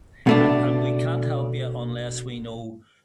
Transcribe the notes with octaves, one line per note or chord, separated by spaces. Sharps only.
B2 A3 D4